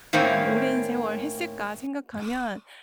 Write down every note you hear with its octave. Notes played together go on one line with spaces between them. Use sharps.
A2 D#3 A#3 C4 C#4 E4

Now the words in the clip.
어, 오랜 세월 했을까 생각하면